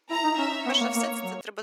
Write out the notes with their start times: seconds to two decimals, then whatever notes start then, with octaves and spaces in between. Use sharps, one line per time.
0.10 E4 A#5
0.24 D#4
0.38 C#4 E5
0.66 B3 C#5
0.81 A#3
0.95 A#3
1.24 F#3